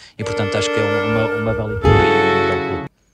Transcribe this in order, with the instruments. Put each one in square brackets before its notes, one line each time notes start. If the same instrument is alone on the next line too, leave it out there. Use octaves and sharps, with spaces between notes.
[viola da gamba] D4 A4 [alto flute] A#4
[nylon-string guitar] C#3 G#4 [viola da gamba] F#3 E4 F#4 [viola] A4